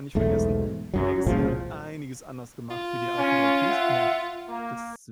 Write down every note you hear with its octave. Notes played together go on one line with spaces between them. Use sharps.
B1 E2 G#2 A3
F#2 F#3
C2 A#2 C#3 F3
F4
C#4
E5 F#5
A#3